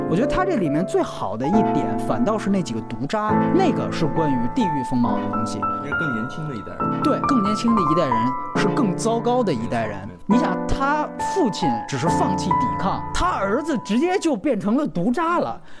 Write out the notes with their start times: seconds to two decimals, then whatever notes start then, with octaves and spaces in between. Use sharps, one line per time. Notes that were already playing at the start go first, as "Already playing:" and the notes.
Already playing: D3 G#3 C4 F4 G#4
0.22 D5
0.66 E5
1.44 G#5
1.53 B2 A3 E4 A4 F5
3.28 A2 E3 A3 C4 A5
4.16 A5
4.61 A5
5.04 G#2 G#3 B3 D4 B5
5.33 E6
5.62 E6
5.92 F6
6.80 C3 E3 A3 D4 E6
7.02 E6
7.24 D6
7.45 E6
7.68 C6
7.77 D6
7.87 C6
8.11 B5
8.55 D3 F3 G#3
10.30 F3 B3 D4 B5
11.19 A5
11.62 G#5
12.06 F2 D3 F3 A5
12.51 B5